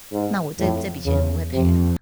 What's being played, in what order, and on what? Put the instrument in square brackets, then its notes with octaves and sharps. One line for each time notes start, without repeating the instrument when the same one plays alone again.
[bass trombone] G#2
[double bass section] F2 [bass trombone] A2
[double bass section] E2 [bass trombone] C#3
[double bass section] F2 [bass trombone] C3